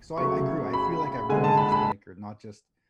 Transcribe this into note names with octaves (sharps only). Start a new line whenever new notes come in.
C#3 F#3 A3 C#6
B5
D3 G#3 G#5
A5
B5
B5